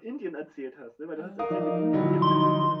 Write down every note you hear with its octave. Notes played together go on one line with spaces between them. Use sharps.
A#4 F5 D#6
F3 D#4 D5 D#5
A#1 D3 F#3 E4 B5
C6